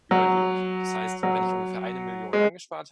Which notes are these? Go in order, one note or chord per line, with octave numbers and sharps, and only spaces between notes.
F#3
F#3
G#3